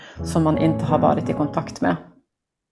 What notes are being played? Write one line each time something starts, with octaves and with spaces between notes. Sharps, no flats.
E2 C#3 E3
A2 E3 A3 C#4
F#2 E3 G#3 B3
B2 G#3 C#4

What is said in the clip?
som man inte har varit i kontakt med.